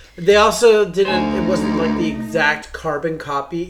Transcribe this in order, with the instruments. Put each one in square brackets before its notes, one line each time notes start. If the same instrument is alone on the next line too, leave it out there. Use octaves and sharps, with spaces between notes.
[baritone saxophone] D2 [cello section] A3 D#4 [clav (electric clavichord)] C5 G#5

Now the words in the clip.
They also didn't. It wasn't like the exact carbon copy.